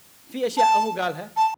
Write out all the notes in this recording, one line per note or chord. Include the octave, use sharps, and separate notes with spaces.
A5
A5